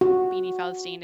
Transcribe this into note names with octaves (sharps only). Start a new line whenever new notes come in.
F#4